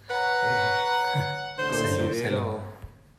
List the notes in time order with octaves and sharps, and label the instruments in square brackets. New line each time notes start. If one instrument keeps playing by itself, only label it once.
[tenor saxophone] B4 [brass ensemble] C#5 A#5 [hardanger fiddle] F#5
[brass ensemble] C2 A2 D3 [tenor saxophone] C5